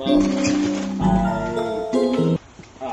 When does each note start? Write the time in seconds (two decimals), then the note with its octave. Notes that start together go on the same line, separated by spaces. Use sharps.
0.06 G3 C4 D4 F4 C#5
1.00 G#1 D#3 F#3 G#5 A5 B5
1.25 E5 A5 A#5 F6
1.56 A4 A#4 E5 F5
1.93 B3 C4 F4 G#4 A4 C5
2.14 E3 A#4 D#5 E6